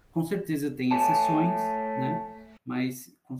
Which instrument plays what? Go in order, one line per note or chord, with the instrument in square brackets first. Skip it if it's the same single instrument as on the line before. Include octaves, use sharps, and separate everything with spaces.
[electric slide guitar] A3 C#5 G#5 A5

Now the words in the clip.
Com certeza tem exceções, né? Mas